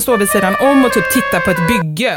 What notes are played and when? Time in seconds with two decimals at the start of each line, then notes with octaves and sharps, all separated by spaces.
0.11 D5
0.30 D#5
0.48 D5
0.66 C#5
0.90 C5
1.14 C#5
1.38 C5
1.56 B4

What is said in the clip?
står vid sidan om och typ tittar på ett bygge